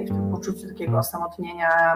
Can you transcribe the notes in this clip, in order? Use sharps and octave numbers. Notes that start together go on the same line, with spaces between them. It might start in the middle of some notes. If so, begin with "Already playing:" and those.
Already playing: G3 A#3 A4
G2
A#2